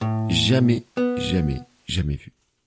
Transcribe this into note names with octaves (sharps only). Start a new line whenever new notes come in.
A2
B3